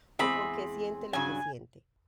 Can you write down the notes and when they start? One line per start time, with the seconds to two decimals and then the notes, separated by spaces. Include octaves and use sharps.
0.19 E2 G#3 C4 G#4 B5
1.13 G2 C#3 F#3 G#5